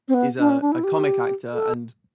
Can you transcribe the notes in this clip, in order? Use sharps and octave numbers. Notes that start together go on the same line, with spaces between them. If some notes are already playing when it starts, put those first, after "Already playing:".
C4
B3
D4
C#4
D4
E4
G4
A4